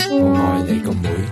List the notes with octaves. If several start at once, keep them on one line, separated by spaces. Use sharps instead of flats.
C#4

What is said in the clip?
我爱你个妹，